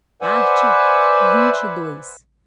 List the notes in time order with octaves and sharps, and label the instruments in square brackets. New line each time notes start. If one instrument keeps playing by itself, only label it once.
[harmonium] B4 C5 D5 E5 F#5 G#5